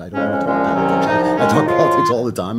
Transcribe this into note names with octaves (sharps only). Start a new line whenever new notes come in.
F2 C#3 G#3 C#4
C#4
C2 A#2 F3 G#3 C#4
C2 C3 D#3 F#3
C2 C3 F3 D#4
D#4
D#2 D#3 G#3 C#4
D#4
F#2 F3 G#3 F4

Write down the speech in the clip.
I don't want to talk politics. I, I talk politics all the time.